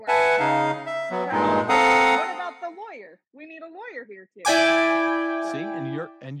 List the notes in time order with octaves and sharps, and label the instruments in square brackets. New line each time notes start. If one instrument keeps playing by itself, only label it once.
[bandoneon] B4 E5 F#5 G#5 A5
C#3 D#4 F5
E5
F#3 B3
G2 A#2 G#3 D#4
C4 A4 F5 F#5 A#5 D#6
[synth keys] E4 D5 G5 G#5 D6